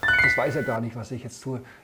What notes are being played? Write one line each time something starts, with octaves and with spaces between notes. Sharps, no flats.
A6
F#6
C#7
C7
B6